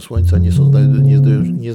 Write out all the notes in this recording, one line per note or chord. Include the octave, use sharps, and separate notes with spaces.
F2
F3
C#3
B3
C#3
B3
F3